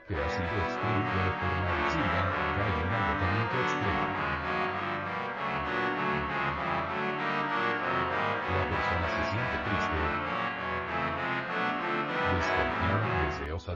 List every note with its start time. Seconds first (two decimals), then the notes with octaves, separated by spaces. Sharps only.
0.11 A#2 G3 B3
0.42 B2 G3 B3 E4
0.73 F#2 D3 F#3
1.03 D3 F#3 A#3 D#4
1.34 C#3 F#3 A#3
1.64 D2 D3 F3 A3 C#4
1.95 G2 E3 G3 C4
2.26 D#2 D3 F#3
2.56 B2 G3 A#3
2.87 G2 D3 G3 C4
3.18 G#2 F3 A#3 D#4
3.48 D3 F#3 B3 D4
3.79 G2 D3 F#3 A#3
4.10 D#2 C#3 F3 G#3
4.40 G2 D#3 F#3 A#3 D#4
4.71 G2 D3 F3
5.01 B2 G3 A#3
5.32 D2 C#3 F#3 A3
5.63 A#2 F#3 B3 D4
5.93 D2 C#3 F#3 A3
6.24 D2 C#3 F3 G#3 C4
6.55 F2 C#3 E3 G3
6.85 D3 F#3 A3
7.16 D3 G3 A#3 D#4
7.47 A#2 F#3 A#3 D4
7.77 F2 C3 D#3 F#3
8.09 G#2 D#3 G3 A#3
8.38 D2 C#3 F#3 B3
8.69 G#2 D#3 G3 B3 E4
9.00 G#2 F3 A3 C#4 E4
9.31 D#2 D#3 G3 B3 E4
9.61 F#2 D#3 F#3 A3 D4
9.92 F2 D3 F3 A3
10.23 A#2 F#3 A#3 C#4
10.53 E2 B2 F#3
10.84 F2 C#3 E3 A3 C4
11.14 C3 F3 G#3 C4
11.45 B2 F#3 A3 D4
11.76 D3 F3 A3 C4
12.06 C3 D#3 G3 B3 D4
12.37 F#2 D#3 F#3 B3 E4
12.68 A2 E3 G3 C4
12.98 E2 C#3 F#3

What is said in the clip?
que ha sido exprimido de forma abusiva, cae en un agotamiento extremo. La persona se siente triste, desconfiada y deseosa